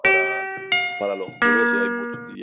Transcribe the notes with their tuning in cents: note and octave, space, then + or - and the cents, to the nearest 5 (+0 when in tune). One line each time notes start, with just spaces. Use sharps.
G4 -35
F5 +35
A#3 +35